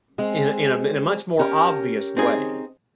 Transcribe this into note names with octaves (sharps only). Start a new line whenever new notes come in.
G#3 C4 G#4
C#4 G4 A#4
C4 D#4 G#4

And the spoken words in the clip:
in, in, a, in a much more obvious way,